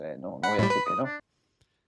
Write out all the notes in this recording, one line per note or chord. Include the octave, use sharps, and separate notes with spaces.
F#5 B5
A2 G3 B5
B4
D#6
D4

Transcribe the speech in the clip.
eh, no, no voy a decir que no.